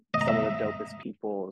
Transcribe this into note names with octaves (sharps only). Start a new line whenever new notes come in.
D#5
A#5
E5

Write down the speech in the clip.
some of the dopest people.